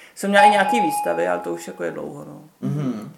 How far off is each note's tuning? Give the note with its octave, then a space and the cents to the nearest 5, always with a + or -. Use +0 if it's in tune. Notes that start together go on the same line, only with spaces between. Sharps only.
G#5 +0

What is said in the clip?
Jsem měla i nějaký výstavy, ale to už jako je dlouho, no.